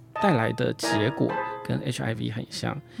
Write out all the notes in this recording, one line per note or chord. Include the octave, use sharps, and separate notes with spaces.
D#5 A5
E4 A#4 D5 G#5 A#5
G#4 C5 A5 B5